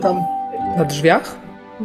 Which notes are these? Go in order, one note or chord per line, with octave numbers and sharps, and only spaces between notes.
G5